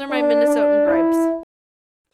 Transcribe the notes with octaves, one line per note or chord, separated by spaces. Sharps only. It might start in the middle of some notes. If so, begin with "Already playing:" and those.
D4
D4
E4